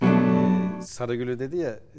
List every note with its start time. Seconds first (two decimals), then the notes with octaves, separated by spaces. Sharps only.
0.02 B2 F#3 A3 D4